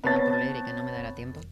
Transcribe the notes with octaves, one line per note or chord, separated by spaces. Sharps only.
B3 C4 C#5 A5 A6